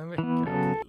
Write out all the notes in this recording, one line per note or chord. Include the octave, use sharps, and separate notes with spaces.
E3
B3
C#3 F#3 B3 A4